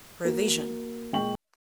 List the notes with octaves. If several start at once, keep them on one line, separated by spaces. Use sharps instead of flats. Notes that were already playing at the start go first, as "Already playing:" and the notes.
A#3 F#4
A#2 G#3 G5 C#6 F#7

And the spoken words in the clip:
revision.